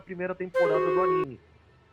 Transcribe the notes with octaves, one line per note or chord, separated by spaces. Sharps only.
C5
G#4
F#4